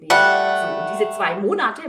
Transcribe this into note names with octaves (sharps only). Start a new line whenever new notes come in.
G3 A3 F#5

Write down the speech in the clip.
nehmen. So, und diese zwei Monate